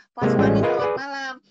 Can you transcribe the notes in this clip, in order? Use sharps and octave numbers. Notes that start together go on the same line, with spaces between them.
C3 G#3 A#3
A1 G3 G#3 C#4 F4
F4 G#4 A#4 B4 D#5 G#5
G#4 B4 D5